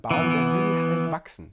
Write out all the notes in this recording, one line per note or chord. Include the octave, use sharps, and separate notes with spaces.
E3 B3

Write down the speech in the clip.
Baum, der will halt wachsen.